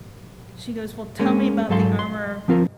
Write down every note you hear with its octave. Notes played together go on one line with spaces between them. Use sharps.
G#3 A#3 C#4
G#2 F#3 A4 F5 C6
C6
F3 C4 F4 A#4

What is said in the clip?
She goes, Well, tell me about the armor